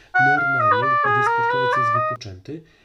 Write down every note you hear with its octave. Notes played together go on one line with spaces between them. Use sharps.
F#5
F5
D#5
B4
D5
G#4
A#4
B4
D5
D#5